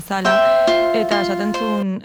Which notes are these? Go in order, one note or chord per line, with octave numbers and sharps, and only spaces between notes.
C5 E5 G5
F4
F4
C5